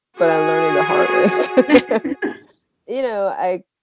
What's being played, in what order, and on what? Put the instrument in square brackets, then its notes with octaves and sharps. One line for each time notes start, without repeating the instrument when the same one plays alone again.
[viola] F#4 G#4